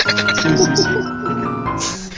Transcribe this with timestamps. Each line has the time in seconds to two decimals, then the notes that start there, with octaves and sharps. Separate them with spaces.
0.05 G#2 F6
0.25 F6
0.45 D#3 F#3 A#3 G6
0.65 G6
0.85 E2 F#6
1.06 E6
1.26 C#3 F3 A#3 E6
1.45 D6
1.65 A1 C6